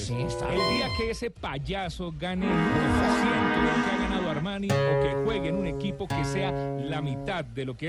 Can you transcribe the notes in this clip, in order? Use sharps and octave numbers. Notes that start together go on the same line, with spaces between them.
A#2 B4
G4 E5 C6
G#3 A#3 B3 D#4
C#3
C#3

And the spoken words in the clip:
Ah, sí, está el día que ese payaso gane el 1% de lo que ha ganado Armani o que juegue en un equipo que sea la mitad de lo que